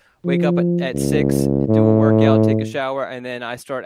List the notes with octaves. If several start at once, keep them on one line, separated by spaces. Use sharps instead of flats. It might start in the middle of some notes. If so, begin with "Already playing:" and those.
F3
C#2
A2